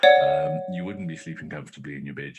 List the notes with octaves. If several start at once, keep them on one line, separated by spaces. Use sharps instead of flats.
C#5 D5 F#5